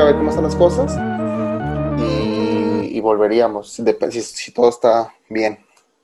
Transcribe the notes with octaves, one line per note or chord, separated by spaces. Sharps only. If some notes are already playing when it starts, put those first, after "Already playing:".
Already playing: D#2 D#3 G3 A#3 A#4
D#2 D3 F#3
D#5
A2 A3 F#4 F#5
D#4 D#5
D5
D#4 D#5
D2 D3 A3 F#4 F#5
D#4 D#5
D4 D5
C4 C5
A2 A3 A#4
C5
A#3 A#4